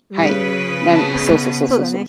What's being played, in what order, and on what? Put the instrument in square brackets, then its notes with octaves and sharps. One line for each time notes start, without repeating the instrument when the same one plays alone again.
[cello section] C#3 B4
[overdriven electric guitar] B3 A5